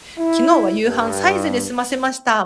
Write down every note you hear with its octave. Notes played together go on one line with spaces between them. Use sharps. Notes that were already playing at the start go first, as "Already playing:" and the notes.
E4
G2